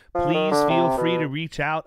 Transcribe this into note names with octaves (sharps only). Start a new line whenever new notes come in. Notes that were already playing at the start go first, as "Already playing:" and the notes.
F3
D#3
D3
C3
B2